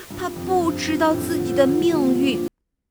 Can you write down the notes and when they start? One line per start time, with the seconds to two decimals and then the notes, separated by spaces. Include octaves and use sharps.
0.10 G2 F4
0.30 D4
0.36 F2
0.49 C5
0.61 G2
0.69 D4
0.88 G2 F4
1.07 D4
1.13 F2 A2
1.26 F4
1.39 D3 F3
1.46 C5
1.64 D3 F3 F4
1.81 G3 A#3
1.90 D3 F3
2.03 F4
2.15 G2
2.23 D4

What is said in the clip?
他不知道自己的命运，